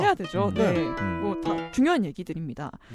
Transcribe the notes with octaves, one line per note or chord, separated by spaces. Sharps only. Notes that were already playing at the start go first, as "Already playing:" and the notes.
D#5
D5
E4
B4
E3
F5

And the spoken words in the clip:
해야 되죠. 음. 네. 네. 음. 뭐다 중요한 얘기들입니다.